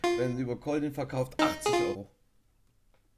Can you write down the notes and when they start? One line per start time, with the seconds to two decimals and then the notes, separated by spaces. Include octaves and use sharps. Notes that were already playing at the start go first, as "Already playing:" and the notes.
0.04 F4
1.39 D#4
1.66 G#4
1.73 F4